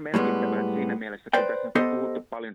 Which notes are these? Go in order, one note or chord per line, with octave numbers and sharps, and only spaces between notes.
A2 G3 G#3 B3
B4 C5 D5 G5
B3 G4 A4 C5 D#5